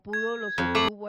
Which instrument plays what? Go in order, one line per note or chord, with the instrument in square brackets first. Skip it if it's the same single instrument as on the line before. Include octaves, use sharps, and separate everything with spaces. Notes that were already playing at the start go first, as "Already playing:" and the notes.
[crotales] G#6
[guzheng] F2
[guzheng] A3 [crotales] D6 C7 F#7